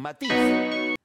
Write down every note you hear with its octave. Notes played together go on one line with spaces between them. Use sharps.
B5
B2 F#3 B3 D#4 C#6
C#6